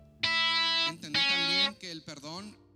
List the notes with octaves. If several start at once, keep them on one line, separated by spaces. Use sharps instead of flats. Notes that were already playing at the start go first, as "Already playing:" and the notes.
E4
C#4